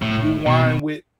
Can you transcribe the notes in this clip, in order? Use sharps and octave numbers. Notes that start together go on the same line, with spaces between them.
A2
B2